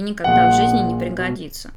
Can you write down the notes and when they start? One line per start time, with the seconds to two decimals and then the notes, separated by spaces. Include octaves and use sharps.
0.24 A#1 A#2 F3 F#5
1.18 B2